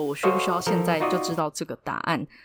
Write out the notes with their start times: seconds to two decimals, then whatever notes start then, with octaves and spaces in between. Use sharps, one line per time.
0.23 F#4 A4 C5 C#5 D#5 F5
0.67 F3 A4 A#4
1.00 D#4 F4 F#4 D5 D#5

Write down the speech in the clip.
我需不需要现在就知道这个答案？